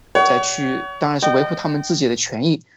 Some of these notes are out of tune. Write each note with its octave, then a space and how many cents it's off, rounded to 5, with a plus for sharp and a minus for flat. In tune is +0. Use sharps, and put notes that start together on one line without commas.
C#5 +30 F#5 +35
D#5 -35 G5 -25